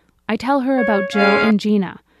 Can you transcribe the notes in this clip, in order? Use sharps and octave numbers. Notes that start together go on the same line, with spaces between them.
C#5
G#3 C#4 F5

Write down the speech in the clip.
I tell her about Jill and Gina,